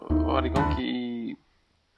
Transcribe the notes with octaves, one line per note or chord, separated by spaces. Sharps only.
D#2 D#4 E4
D2 A5 B5 F#6